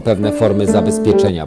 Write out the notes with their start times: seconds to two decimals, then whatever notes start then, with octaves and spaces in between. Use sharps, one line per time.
0.23 D4
0.68 A3
1.12 G3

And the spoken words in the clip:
pewne formy zabezpieczenia,